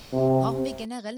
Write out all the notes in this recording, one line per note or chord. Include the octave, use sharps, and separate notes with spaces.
C3